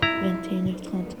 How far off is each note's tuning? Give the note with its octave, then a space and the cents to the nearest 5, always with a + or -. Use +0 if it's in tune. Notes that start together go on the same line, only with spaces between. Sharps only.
E4 +0 A#5 +0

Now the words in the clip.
21h30.